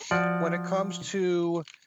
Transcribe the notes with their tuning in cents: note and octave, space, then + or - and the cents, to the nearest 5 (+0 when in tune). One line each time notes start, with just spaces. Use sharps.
F3 +0 F#4 +0 D5 +0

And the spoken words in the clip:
when it comes to